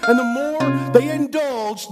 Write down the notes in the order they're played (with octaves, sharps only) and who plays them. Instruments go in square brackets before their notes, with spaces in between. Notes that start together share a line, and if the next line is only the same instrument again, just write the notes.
[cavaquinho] F5
[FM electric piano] C3 C#4 G#6 [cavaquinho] F4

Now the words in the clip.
and the more they indulged,